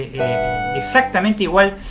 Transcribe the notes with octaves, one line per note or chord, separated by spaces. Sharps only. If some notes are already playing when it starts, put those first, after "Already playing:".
G2 B4 E5 F#5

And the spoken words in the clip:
exactamente igual